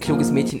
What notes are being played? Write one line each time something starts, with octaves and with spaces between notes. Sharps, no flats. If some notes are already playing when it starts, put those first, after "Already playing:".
G#2 F3 A#3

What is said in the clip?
kluges Mädchen,